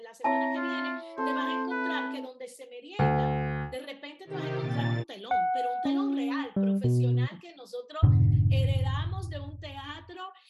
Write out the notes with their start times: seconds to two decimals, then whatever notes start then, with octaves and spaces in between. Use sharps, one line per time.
0.24 C4 E4 C#5 A5 A#5
0.56 F4
1.18 C4 A4 C5
1.71 B4
2.99 D2
4.25 C3 D#3 G4
4.56 A#2 A6
5.31 F#5
5.85 C#4
6.56 G3
6.84 B2
8.03 F1 G#2 B2 D3